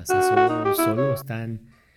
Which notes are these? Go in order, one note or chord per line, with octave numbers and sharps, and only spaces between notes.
F#4
F#4
D#4
G4
E4
C#5